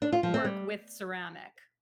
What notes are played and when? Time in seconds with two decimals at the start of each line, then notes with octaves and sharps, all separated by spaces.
0.02 D4
0.12 F4
0.23 F3
0.34 C4
0.45 G3